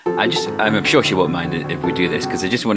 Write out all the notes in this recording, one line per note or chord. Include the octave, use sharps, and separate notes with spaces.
F3 A4
F3
A4
G#2
D3
D2
D2
D3
D2
D2
B2 A4
B2
C#2